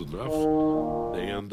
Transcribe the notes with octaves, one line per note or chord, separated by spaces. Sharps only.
D#3
A#2